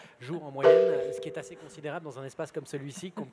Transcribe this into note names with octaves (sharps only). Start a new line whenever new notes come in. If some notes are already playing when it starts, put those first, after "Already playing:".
G4 A#4 B4 E5